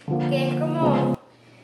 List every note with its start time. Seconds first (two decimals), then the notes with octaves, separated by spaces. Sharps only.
0.08 D3 F3 A#3
0.81 C#3 F3 G#3 B3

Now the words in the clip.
que es como,